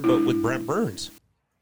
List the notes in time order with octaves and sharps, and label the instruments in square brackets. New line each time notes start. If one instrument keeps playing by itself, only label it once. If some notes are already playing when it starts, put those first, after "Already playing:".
[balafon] G#3 D4 E4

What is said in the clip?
But with Brent Burns,